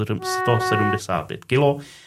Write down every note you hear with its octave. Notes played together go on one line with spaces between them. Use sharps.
F#4
F#4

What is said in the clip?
175 kg